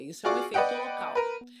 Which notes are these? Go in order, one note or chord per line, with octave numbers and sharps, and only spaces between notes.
F4 F#4 G#4 D5 C#6 D6
B4 D5 D#5 F#5 G5
A#4 B4